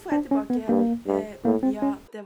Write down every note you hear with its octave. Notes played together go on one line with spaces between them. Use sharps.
D4
C#4
B3
G2 A#3
G2
A2 A#3
C4
C#4